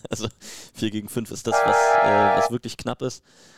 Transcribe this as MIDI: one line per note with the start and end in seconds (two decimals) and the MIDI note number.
1.52 2.45 70
1.52 2.45 74
1.52 2.45 76
1.52 2.45 77
1.52 2.45 79
1.52 2.45 80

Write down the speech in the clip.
Also 4 gegen 5 ist das, was, äh, was wirklich knapp ist.